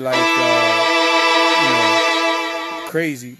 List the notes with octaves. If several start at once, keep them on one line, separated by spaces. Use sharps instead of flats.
E4 A4 B4 E5 D6